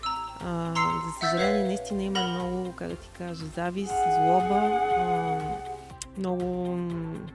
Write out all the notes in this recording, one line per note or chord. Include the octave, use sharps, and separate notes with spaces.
A#5 E6
A#5 C6 E6 C7 C#7 F7
E5 F#5 E6 G6 A6 B6
B4 C#5 F5 F#5 B6
A#4 F#5 B5 A#6 F7
G#4 F#5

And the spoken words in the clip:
А, за съжаление, наистина има много, как да ти кажа, завис, злоба, а, много